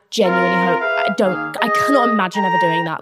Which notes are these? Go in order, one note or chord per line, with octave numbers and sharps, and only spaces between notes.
C4 F4 A#4
G#4 B4 E5 F5
D#3 A#3 G#4 F5
G#4 D#5
A4 G5 A#5